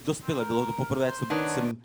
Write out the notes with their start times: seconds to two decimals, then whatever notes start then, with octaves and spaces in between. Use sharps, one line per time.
0.23 C4
0.39 A#4
1.06 C5
1.30 D#3 B3 D4 C#5